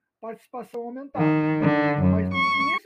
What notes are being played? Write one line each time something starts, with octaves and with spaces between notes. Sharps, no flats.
D#3
D3
F#2
C#6